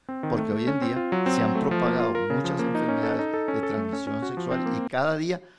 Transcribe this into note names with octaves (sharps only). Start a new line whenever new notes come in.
C4
D#3
A3
A3
C#4
C4
F4
F#3
C4
F#3
A3
F3
A#3
F4
A#4
C#3
F3
A#3
D#4
C#4
A4
D#4
A4
C#4
A4
A3
C#4
C#4
F#4
F3
C4
A#3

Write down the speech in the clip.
Porque hoy en día se han propagado muchas enfermedades de transmisión sexual y cada día